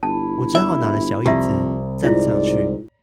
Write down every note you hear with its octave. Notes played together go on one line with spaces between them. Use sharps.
G1 E4 A5
E5
C2 F2 G4 E5
G#2 E4 F4 D5